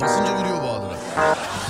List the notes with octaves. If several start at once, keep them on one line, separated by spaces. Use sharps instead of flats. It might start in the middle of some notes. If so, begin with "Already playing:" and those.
Already playing: B2 G3 A#3 D#4
D#3 G#3